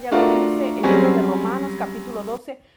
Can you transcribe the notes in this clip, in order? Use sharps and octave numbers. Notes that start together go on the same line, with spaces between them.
A3 D4 F4 F#4 A#4
F#3 G3 C4 C#4 G#4